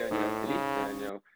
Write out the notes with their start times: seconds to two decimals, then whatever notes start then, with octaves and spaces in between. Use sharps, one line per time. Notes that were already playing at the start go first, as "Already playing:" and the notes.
Already playing: A4 C5
0.11 A2 D#4
0.47 C#3 D#4
0.81 C#4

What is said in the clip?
on ju hästi lihtne, on ju.